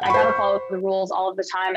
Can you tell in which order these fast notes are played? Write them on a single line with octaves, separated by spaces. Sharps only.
F#5 B5 C#6 C5